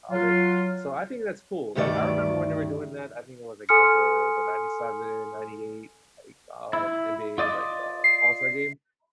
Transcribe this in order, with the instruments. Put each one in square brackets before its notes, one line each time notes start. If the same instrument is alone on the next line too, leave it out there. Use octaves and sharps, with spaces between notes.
[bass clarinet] F#3 [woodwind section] F4
[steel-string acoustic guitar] D2 G2 D#3 A3 D5
[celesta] A4 G#5 C6 D#6 F6 C#7
[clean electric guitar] E4
F4 D5 D#5
[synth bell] C7